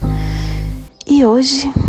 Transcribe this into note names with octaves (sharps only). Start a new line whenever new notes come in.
G#1 G#2 D#3 C4